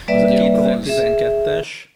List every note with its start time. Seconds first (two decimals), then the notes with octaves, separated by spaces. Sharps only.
0.08 G3 A#3 B4 D5 E5
0.86 G#4 E5